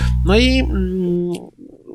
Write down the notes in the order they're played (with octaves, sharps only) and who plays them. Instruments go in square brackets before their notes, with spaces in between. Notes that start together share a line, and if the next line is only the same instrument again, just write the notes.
[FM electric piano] B1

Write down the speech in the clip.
No i mm,